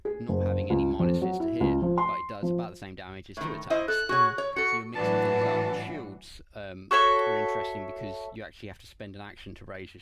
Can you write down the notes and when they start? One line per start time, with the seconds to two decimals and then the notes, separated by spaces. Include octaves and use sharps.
0.05 G#4
0.29 F#1
0.70 C#2
1.00 F2
1.22 F#3
1.40 E4
1.60 C#2
1.82 F3
1.98 C6
2.43 F3
3.37 A2 D#3
3.70 E4 C5 D#5
3.88 A4 F#6
4.09 F#4 G#4 C#5
4.38 C#5
4.56 F#4 A4 C#7
4.95 A2 E3 F#3 D4 F#4 B4 A5
6.91 F#4 A4 C#5 E5